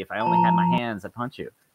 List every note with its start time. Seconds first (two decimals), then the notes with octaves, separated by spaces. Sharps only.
0.21 A5
0.26 F3 A#5